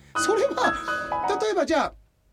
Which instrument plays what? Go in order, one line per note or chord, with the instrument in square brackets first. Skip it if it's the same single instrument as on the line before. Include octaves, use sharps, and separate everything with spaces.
[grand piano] D#6 F#6
E6 G#6
D#6 F#6
G#5 B5
F#5 A#5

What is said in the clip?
それは例えばじゃあ